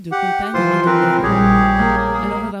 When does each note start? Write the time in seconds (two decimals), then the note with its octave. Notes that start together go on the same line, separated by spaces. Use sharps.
0.12 G4 F#5
0.54 E3 F3 F4 C5 C6
0.86 C4 A#4 B4
1.23 A#1 G3 G4 G#4 C#5
1.78 A#3
2.14 G#4